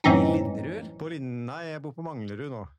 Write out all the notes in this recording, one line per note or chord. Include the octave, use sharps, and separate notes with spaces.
F#2 A2 E3 C4 C#4 D#4